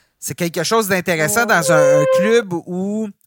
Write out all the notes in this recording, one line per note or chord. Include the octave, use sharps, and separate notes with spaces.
G#3
C5